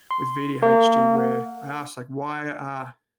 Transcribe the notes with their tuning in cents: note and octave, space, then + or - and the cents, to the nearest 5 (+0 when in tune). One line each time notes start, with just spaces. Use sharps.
C6 -10
A#3 -35
F#5 -30